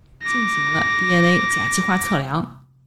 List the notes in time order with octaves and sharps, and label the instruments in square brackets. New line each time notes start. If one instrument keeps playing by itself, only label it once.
[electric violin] D6 A#6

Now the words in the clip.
进行了 DNA 甲基化测量，